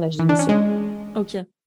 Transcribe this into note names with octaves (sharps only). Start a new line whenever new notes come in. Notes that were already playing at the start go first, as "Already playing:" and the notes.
E3
D4
C#4
G#3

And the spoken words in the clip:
Là, je démissionne. Ok.